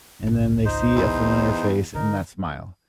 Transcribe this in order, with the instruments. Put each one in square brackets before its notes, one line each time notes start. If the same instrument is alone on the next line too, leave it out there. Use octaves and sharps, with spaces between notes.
[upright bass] G#1 C#2
[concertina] D#4 C5
[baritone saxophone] E2
[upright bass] D3 [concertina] D#4 A#4